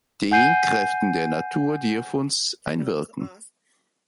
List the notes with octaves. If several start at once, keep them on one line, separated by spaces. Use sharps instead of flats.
F#5 G#5 G6 C7 D#7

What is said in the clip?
den Kräften der Natur, die auf uns einwirken.